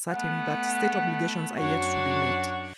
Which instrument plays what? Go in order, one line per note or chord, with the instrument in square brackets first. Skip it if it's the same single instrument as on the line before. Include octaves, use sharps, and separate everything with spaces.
[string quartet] A3 B3 [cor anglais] F#5
[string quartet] F#2 D4 C#5 [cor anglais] F#4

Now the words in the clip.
certain that state obligations are yet to be met.